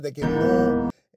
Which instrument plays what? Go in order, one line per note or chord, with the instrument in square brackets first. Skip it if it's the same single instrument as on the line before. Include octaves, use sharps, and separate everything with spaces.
[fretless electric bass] D1 E3 [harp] G#2 B3 G6 [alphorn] A#3